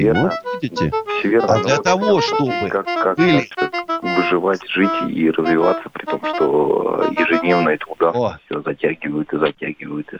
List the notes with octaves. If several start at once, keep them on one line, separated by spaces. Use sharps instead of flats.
F#5
E5
B4
B4
A4
G#4
G4
G#4
A4
A#4
B4
A#4
G#4
A4
F4
F4
E4
F#4
F4
F#4
F4
E4
F4
E4
F4
E4
D#4
D#4
F4
E4
D#4
D#4
E4
F4